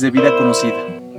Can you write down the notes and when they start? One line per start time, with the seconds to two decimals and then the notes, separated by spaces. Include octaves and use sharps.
0.17 E4 A#4 C5 D5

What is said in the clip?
de vida conocida,